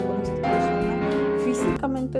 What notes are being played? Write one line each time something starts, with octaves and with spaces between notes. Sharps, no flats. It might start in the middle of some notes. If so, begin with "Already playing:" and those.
Already playing: B2 G3 B3
F3 G#3 C4 F5 G5
D#3 G#3 C#4
F3 A3 C4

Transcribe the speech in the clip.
con esta persona. Físicamente